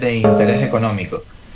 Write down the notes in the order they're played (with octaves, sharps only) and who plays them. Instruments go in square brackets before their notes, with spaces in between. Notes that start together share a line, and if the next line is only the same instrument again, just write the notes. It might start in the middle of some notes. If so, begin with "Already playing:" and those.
[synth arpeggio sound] G#3 G#4 A4 C#5 D#5 F5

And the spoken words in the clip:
de interés económico.